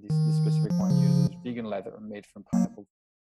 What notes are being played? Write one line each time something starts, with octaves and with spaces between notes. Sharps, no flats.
D#3
F3
F#3
C#3 F3
F#3 A#3